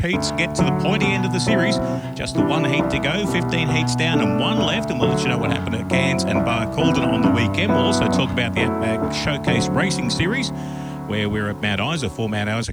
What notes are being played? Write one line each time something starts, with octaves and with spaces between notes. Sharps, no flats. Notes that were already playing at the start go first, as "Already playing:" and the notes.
D2
D3 F#3
B2
F#3 C4 E4
C3
E3 G3 D4
C2
B2 G3
B2
A3 D4
D2
D3 F#3 A3
F#2
F#3 C4 E4
C2
C3 E3 B3
G2
F#3 B3 E4
F#2
F#3 A3 E4
D2
D3 F#3 C4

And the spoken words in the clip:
heats get to the pointy end of the series. Just the one heat to go, 15 heats down and one left. And we'll let you know what happened at Cairns and Bar Barcaldine on the weekend. We'll also talk about the Outback Showcase Racing Series where we're at Mount Isa for Mount Isa